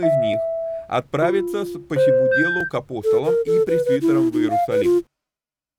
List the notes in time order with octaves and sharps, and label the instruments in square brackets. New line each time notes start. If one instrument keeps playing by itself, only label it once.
[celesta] E5
F4
C5
G6
[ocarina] A4
A#4
A4
B4
B4
E4
D#4
F5
B4
F4